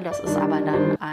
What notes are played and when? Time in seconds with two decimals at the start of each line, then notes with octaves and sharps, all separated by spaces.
0.11 D5
0.26 D#3 G3 D4
0.73 D#3 G3 D4 C5